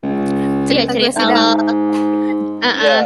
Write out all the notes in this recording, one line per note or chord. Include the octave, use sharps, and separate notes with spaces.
C#2
G#2